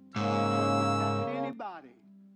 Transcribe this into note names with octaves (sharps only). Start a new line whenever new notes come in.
G#2 C#3 A#3 C#4 E6